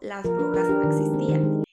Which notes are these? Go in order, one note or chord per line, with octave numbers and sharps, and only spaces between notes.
F3 A#4
D4 B4
F3 A#4
D4 G4
D#3
G#3
C4
D#3
G#3